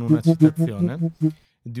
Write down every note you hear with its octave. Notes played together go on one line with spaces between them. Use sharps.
D#3
E3
D#3
E3
F3
E3
D#3